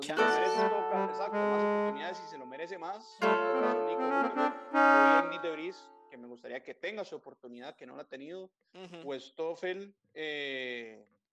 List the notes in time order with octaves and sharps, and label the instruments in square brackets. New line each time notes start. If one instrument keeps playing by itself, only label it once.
[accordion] A3 B3 [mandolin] F#4 A4 D5 F#5
[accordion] G3 A3
G3
G#3
[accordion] G3 A3 [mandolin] F4 A4 C#5
[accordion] C4
A3 B3
C4
C#4
A#3 C4
C4 D4
C#4 D#4